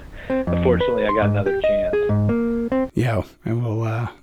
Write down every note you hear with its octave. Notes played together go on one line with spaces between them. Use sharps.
C4
F2
B4
C6
G#2
G4
D#5
G#4
G#2
A#3
C4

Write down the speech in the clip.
Unfortunately, I got another chance yeah, and we'll uh,